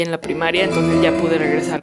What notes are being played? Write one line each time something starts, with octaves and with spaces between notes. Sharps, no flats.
C#2
A1 D3 E4 A#4
E2 E4 B4 D6 D#6
G#2 C#3 F#3 D#4 E4
F4
C2 F3